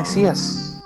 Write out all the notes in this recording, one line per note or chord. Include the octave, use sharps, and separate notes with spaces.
D3 F#3 A#3 C4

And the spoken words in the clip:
Mesías.